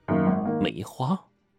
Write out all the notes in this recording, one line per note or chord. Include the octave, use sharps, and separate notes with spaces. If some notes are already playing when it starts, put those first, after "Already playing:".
F#2 D#3 A#3
G#1
D#3 A#3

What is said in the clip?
梅花，